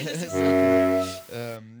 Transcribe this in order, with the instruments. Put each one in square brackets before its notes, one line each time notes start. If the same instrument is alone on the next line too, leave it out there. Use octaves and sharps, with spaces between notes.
[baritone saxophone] F#2 [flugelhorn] E5